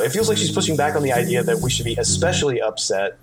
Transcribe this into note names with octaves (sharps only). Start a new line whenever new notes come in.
G#2 D#3
G2
E3 G3
G#1
F#2 D3 F#3